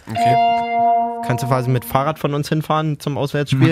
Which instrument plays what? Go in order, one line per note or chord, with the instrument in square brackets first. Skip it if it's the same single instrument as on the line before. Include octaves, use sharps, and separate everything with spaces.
[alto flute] A#3 [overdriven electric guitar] F5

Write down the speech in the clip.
Okay. Kannst du quasi mit Fahrrad von uns hinfahren zum Auswärtsspiel.